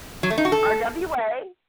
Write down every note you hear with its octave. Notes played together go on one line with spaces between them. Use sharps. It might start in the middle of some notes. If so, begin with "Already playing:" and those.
F#3
A3
D#4
F#4
A4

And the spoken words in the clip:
RWA